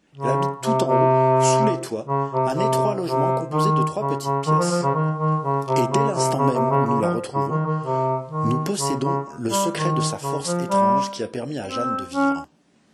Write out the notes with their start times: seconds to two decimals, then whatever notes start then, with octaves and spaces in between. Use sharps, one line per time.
0.15 C#3
0.63 C3
0.87 C3
2.07 C#3
2.31 C3
2.55 C3
3.03 C3
3.51 D#3
3.99 C#3
4.23 C#3
4.47 D#3
4.59 F3
4.71 F3
4.83 C#3
4.94 D#3
5.18 D#3
5.43 C#3
5.66 C3
5.90 C#3
6.14 C3
6.38 C#3
6.54 C3
6.70 C#3
6.86 C#3
7.02 F3
7.34 C#3
7.50 D#3
7.66 D#3
7.82 C3
8.30 D#3
8.78 C#3
9.02 C#3
9.49 G3
9.74 D#3
10.21 C#3
10.45 F3
10.70 G3
11.65 C4
12.13 C#4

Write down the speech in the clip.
Elle habite tout en haut, sous les toits, un étroit logement composé de trois petites pièces. Et dès l'instant même où nous la retrouvons, nous possédons le secret de sa force étrange qui a permis à Jeanne de vivre.